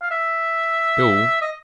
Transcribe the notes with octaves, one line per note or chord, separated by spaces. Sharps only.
F5
E5
D#5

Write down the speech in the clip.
Jo.